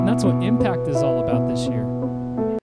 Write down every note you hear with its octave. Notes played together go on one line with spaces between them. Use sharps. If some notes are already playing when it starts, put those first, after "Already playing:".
Already playing: B2 E4
B2
B3
E4
B2
B2
B3
A3